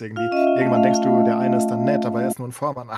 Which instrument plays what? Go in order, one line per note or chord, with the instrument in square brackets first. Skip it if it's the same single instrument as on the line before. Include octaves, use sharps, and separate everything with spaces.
[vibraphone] F4 F5
C#4 D#5
E5
F4
D#5
A3
A3 F5
F4
A3